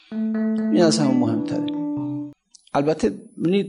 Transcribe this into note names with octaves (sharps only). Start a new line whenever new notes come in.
A3
A3
A3
E3
D4
E3
D4
D4
C3